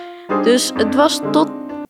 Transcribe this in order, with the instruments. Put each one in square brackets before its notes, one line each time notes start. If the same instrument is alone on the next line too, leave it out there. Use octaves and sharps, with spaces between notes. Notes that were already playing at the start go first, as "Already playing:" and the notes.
Already playing: [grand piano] F4
[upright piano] G3 D4 G#4 C5 [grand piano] D#4
[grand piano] C4
[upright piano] F2 [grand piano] D4
[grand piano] D#4
D4
[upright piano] D3 G#3 [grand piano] C4
[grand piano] D4